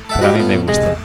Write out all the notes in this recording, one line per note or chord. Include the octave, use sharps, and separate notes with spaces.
A4 E5 F#5
F#4 G4 B4 D#5 F#5
A2 B3 F4
C3 G#3 G#4 D#5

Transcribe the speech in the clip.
pero a mí me gusta